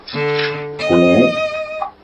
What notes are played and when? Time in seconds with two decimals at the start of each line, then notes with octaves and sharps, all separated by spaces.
0.14 D3
0.80 D#5